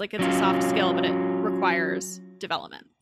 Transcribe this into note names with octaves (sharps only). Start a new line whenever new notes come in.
F#3 C#4 F4